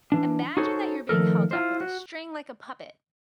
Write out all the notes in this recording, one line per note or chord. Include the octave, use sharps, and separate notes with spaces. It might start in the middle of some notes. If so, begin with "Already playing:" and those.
E3 D4
D#4 F#4 G#4 A4 C5 C#5
D#3 F3 A3 A4 A#4
E4 F4 C5
F#4